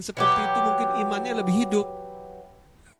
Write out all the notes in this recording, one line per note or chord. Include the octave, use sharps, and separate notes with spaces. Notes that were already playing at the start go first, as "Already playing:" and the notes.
E3 F#3 G4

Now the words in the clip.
seperti itu mungkin imannya lebih hidup.